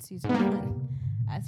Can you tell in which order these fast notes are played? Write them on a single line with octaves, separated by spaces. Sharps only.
G#2 B3 A#3 G3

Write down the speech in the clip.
season one. As